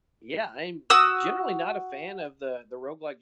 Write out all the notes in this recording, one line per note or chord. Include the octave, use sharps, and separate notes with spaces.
F#4 D#6 E6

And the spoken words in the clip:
Yeah, I'm generally not a fan of the the roguelike